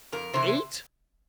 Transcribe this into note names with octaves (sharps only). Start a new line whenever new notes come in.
F2 A#4
C3 E3 C5